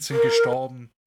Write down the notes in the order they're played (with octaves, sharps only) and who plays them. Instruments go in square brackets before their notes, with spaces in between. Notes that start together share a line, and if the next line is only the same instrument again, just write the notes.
[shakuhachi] A#4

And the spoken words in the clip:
sind gestorben.